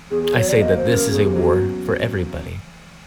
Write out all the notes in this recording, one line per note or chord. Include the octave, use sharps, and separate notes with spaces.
E2 G#4
G#4
F#3 C#5
D5
A#3 D#5
C5
C#3
A#4
E2 G#4
G4
F#3
F#4